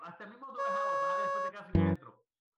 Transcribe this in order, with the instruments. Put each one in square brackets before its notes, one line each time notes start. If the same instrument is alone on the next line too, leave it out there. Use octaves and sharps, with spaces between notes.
[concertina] C#5
[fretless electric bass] F#2 E3